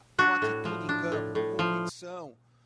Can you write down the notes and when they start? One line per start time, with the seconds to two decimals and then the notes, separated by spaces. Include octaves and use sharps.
0.19 D4 F#4
0.42 A2
0.65 F3
0.89 D4
1.12 A2
1.35 A2
1.59 F3